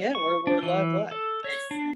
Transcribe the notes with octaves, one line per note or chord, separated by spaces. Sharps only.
C#6
D4
E3
A4
C#5
D4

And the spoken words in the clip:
Yeah, we're, we're live live. Hey, didn't